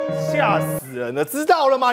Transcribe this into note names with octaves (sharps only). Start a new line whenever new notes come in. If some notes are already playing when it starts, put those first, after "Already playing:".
Already playing: D#4 C#5
D#3
D#4
D#3 C#5
C#5